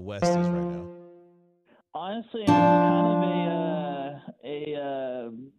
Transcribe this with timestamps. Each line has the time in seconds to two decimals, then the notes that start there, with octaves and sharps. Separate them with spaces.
0.22 F3
2.47 F3 D4